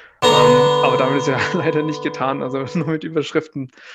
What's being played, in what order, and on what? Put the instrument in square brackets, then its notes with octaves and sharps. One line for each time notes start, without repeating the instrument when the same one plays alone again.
[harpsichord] D3 B3 A#5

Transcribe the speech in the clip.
Ähm, aber damit ist ja leider nicht getan. Also nur mit Überschriften